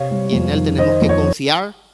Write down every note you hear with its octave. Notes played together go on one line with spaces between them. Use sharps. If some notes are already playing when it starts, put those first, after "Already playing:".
Already playing: C3 C#5 F5
G3
F2
D#3
D#3 C5 D#5
F2
C#5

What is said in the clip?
y en Él tenemos que confiar